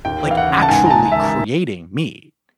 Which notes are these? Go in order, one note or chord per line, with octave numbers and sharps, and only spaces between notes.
D#2 G5
E3 F5
F#5
C#3
A5
G#2 G#5
A#5
G#2 A5
D#3 E5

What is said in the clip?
like actually creating meat